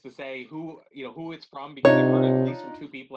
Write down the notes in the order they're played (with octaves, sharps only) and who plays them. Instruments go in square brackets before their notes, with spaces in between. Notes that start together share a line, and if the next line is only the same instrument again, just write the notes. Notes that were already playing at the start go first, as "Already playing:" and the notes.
[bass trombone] C3 [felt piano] D4 D#4 F4 [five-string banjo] C#5